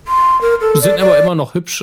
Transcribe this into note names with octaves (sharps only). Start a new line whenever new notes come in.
C6
A#4
A4
D5
D5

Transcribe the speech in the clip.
sind aber immer noch hübsch.